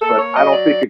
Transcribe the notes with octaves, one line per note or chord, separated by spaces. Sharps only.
A#3 A4
C#5
F#3 D#5
D5